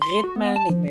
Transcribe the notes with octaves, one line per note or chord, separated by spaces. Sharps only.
C6
F#4
B3
A5
F3